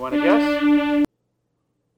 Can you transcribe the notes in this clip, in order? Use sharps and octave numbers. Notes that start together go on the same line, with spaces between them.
D4